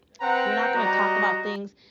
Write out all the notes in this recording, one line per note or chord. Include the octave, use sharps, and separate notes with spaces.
C4 B4 F#5 G5 A#5
G3 F#4 D#5 A#5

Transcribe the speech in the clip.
If you're not going to talk about things